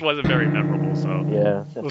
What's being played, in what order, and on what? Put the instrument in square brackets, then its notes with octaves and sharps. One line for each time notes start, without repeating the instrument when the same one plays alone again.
[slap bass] D3 D#3 F3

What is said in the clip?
wasn't very memorable. So Yeah. we'll